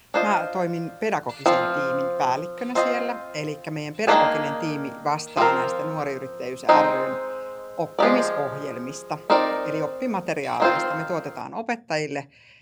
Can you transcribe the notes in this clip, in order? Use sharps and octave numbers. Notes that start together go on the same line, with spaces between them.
D4 F4 C5 D#5
F3 C4 F4
C4 F4 C5 D#5
D#3 A#3 D4 G#4
F3 C4 F4 A#4
G#3 C4 D#4
F3 G#3 D#4 G4 D5
C4 D#4 A#4 D5
D#3 G#3 C4 F4 C5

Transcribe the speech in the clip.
Mä toimin pedagogisen tiimin päällikkönä siellä, eli meidän pedagoginen tiimi vastaa näistä Nuori Yrittäjyys ryn oppimisohjelmista, eli oppimateriaaleista. Me tuotetaan opettajille